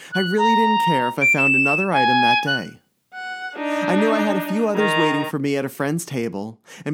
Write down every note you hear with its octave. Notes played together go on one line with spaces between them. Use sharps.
F#6
A#5
D7
E7
G#5
F#6
F#5
D4 D#4
D#3 A#5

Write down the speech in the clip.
I really didn't care if I found another item that day. I knew I had a few others waiting for me at a friend's table, and